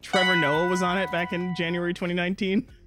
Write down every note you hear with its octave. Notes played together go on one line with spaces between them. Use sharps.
F#5 B5